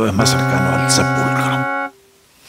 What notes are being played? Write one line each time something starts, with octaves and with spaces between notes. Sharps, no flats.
C3 C#4 F#5